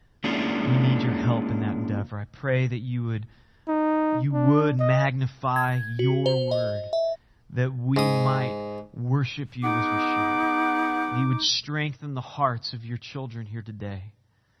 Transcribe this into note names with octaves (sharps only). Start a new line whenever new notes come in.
G#3 A#3 C#4 D4 E4 F4
D#4
D4
D#5
G#6
F#4
C5
D#5
E5
G#2 D#6
B3 D#4 G#4 F#5 D6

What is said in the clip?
we need your help in that endeavor. I pray that you would you would magnify your word that we might worship you as we should. You would strengthen the hearts of your children here today.